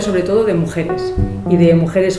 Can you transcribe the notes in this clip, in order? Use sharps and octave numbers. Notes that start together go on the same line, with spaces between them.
D#5
F#4
G2
F3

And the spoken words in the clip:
sobre todo de mujeres y de mujeres